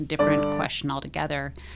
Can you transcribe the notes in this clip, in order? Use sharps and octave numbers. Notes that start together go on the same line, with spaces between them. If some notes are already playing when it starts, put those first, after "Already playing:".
G2 D3 D5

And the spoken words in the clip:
different question altogether.